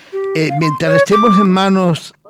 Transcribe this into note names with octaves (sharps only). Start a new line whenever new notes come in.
G4
F5
C6
C#5
D6